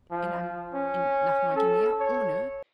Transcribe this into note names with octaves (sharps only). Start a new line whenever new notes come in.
F3
C#4
A4
C#5